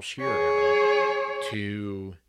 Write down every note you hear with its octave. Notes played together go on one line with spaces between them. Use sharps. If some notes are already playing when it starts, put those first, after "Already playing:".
G#4 C#5